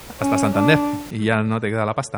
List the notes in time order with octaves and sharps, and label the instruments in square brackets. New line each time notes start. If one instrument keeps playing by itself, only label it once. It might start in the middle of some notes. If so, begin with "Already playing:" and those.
[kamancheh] C#4
D4